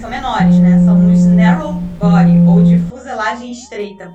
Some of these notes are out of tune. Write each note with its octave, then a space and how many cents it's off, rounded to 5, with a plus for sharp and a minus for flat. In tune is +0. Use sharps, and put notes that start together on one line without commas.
F3 +25
F3 -20